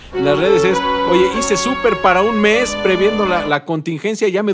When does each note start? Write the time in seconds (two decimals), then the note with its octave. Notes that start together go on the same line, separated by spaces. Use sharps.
0.12 F#3 C#4 F#4
0.42 A4
0.72 B4
1.33 C#5
2.52 G#3 B3 D4 D5